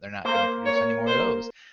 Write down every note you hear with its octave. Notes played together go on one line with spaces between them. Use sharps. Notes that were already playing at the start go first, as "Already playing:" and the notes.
A#3 C5
C#5
C5